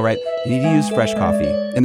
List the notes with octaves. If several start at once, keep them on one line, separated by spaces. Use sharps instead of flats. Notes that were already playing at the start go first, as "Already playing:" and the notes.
Already playing: B4
B4
E5
B4
G#3 G#5
A4 E5
G#3 D5
C#5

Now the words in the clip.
right? You need to use fresh coffee. And